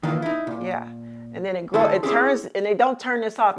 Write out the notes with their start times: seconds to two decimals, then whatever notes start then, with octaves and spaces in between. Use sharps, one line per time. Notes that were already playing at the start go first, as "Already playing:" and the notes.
0.03 D#3 E3 A#3 F4
0.22 D#4 E4
0.47 A#2
1.74 D2 G#3 E4 A4 C5 A5
2.03 C4 C#4 E4 G4 G#4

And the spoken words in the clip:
Yeah. And then it grow it turns and they don't turn this off.